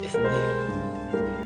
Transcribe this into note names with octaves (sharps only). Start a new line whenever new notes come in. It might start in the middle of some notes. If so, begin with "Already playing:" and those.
Already playing: E3 G3
A#4
G#3 C5
G2
G3 A#4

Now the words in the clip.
ですね。うん。